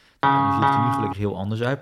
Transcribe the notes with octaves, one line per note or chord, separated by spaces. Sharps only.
C#3
C#3